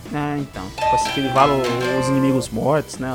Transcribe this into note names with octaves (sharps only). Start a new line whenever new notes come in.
D#5 A5
E4 G4 G5
B2 F4 E5
B2 E3 C4
F3 C5 D5